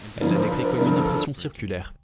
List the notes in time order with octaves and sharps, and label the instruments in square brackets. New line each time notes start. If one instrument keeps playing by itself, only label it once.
[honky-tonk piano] G2 D3 F3 A#4
C5
B4
A#4
G2 D3 F3 A#4
A4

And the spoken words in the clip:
Elle la décrit comme une impression circulaire.